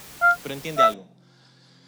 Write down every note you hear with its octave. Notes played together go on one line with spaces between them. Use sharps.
F5
E5